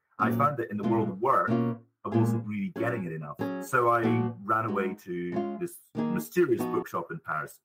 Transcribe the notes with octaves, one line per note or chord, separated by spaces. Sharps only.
A#2 F#3 C#4
B2 G#3 B3 F4
B2 A#3 C#4 F4
A#2 G#3 B3 F4 G#4
F#3 C#4 G#4
F#3 C#4 G#4
A#2 F3 B3 F#4
G#3 D#4 F#4
G#3 C#4 F4
D#3 A#3 D#4 G#4
F3 B3 D#4 F#4